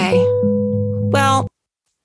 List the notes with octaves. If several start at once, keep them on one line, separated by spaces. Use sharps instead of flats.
G#2 B4
G#3
G#2
G#2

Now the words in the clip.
Okay. Well,